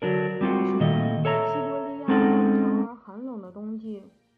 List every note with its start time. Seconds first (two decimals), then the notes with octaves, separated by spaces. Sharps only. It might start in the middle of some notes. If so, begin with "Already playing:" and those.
0.02 D3 F#3 D4 A#4
0.41 G3 C4 F4 F#4
0.80 A#2 D#3 A3 D#5
1.25 A4 C#5 E5 A#5
2.08 G#3 C4 C#4 D#4 A4 F#5